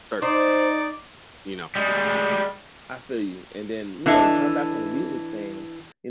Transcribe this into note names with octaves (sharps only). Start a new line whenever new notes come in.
D#4 C5 D5
G3 G#3
E3 D4 A4 D#5 E5